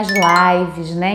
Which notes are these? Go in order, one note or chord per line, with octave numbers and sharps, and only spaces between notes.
A6
C#7
B5
C7
F6